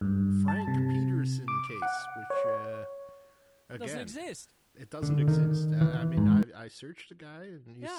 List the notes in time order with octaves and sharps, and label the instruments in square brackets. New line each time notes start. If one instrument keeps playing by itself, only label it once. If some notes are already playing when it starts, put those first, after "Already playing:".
[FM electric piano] G2
A5
C3
D6
F#5
C#5
[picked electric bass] D3
D#3
E3
G#2